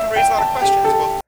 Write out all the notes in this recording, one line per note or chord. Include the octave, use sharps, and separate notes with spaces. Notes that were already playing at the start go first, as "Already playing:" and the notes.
Already playing: E5
G5
A5
G4
A4